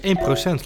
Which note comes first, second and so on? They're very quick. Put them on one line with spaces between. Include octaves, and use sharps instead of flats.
F#5 E5 F4 C#5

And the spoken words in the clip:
1%